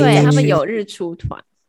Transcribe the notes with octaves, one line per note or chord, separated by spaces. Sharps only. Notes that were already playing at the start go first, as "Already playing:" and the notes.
Already playing: D3